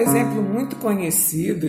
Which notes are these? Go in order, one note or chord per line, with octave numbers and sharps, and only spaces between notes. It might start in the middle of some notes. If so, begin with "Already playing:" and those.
C#3